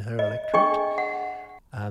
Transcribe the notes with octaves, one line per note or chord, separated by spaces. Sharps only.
D#5
D4 G#4 D#5 G5 C#6
F#5